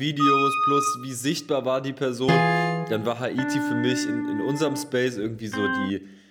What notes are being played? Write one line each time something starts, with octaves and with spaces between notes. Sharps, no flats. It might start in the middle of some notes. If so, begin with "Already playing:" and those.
D#6
E3 F4 G#4 G#5
D4
C4 C5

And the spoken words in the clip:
Videos plus wie sichtbar war die Person, dann war Haiti für mich in, in unserem Space irgendwie so die,